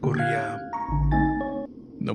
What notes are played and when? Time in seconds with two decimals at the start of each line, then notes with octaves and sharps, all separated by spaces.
0.03 D3 A#3 G4
0.17 F5 F6 F#6 G#6
0.73 A#5 C#6
0.89 A1 D3
1.11 A3 C4 D#4 G#5 A6
1.41 C#5